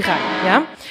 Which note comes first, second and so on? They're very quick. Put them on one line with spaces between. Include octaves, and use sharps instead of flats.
E4 D#4 G#3 A#3 F#3